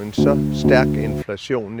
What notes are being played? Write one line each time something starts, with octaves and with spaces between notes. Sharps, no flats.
D2
D2